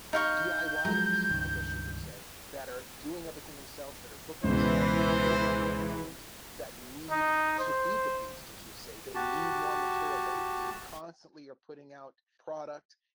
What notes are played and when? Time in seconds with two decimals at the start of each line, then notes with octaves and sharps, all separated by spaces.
0.13 D#4 F5 C#6 G6
0.85 F3 F#3 G#3 A#5
1.30 C#2 G2 D#3
4.44 C#2 B2 E3 C5
7.11 D#4
7.60 C5
9.15 F#4 G4 A5